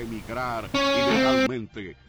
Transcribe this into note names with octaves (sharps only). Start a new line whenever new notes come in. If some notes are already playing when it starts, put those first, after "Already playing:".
C#4
A3
C4